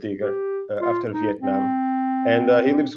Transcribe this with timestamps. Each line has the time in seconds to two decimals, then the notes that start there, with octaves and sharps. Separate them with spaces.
0.21 G4
0.81 F4
1.11 D#4
1.41 C4